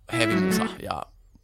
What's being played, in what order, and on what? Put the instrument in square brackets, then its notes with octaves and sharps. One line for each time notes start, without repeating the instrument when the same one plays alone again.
[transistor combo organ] E4
F#3
A3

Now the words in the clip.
heavy musa ja